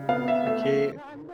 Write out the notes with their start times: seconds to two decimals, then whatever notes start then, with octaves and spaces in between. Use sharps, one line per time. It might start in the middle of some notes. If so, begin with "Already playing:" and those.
Already playing: C#3
0.09 B3 F5
0.28 E5
0.47 A3 E5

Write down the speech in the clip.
Porque